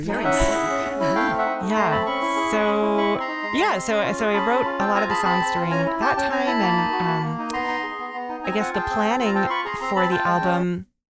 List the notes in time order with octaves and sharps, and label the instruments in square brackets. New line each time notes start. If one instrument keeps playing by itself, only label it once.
[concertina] D#4
C#4 E5 F#5
E4
G#4
C#4
C#4
E4
A3 F5 G5
C4
E5 F#5
D#4
A3
B5
A3 A#5 C6
C4 A5 B5
C#4 B5 C#6
E4
G#4
C#4
C#4
E4
G#3 B5 C#6
C4
A#5 C6
D#4
G#3
G#3
C4
C#4
F4
G#4
C#4 A5 B5
C#4
F4
C4 G5 A5
F4 G#5 A#5
G#4 A5 B5
C4 A5 B5
C4
F4
C#4 G#5 A#5
E4
G4 G5 A5
C#4 G5 A5
C#4 G#5 A#5
E4 A5 B5
A#3
D#4
F#4
A#3
A#3
D#4
B3 A#5 C6
D#4
G#4
B3
B3
D#4
C4 G#5 A#5
F4 F#5 G#5
G#4 G5 A5
C4
C4
F4
A#5
C4 G5 A5
C6
F4 B5 C#6
G#4 A#5 C6
C4 A#5 C6
C4 A5 B5
F4 G5 A5
G#3
C#4